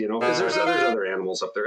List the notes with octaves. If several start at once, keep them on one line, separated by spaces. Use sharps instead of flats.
B2
A#2
D#4
F4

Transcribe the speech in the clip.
You know, because there's there's other animals up there.